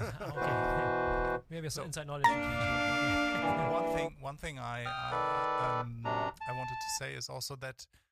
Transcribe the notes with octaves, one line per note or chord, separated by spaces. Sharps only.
B2 E3 F#4 B4 C5
A#3 D4 F5 A#5 A6
E3 G3
G5 D#6 F6
D#3 A4 B4 D5
F#2 C3 D4 A#5
A5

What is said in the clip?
okay. okay. Maybe some so, inside knowledge you can share. Okay. one thing, one thing I uh, um, I wanted to say is also that